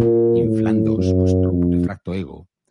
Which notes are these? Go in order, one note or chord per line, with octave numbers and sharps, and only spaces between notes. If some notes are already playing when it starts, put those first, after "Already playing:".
Already playing: A#2
A2
F#2
F2